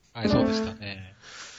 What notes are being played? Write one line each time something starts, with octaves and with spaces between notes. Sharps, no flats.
G#3
D4
C4
A3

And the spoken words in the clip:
はい、そうでしたね。